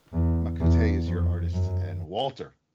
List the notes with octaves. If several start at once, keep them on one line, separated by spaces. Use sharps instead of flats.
E2
E2
F2
F#2